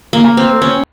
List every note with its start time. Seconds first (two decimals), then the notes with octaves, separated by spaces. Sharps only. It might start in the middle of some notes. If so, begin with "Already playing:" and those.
0.13 A#3
0.37 C4
0.62 C#4